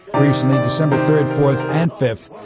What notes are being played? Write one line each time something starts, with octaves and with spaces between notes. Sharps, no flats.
C3 D#3 D5
D5
C3 D#3 C5
A#4
C5
A#4
D#3 G#4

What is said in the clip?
recently, December 3rd, 4th, and 5th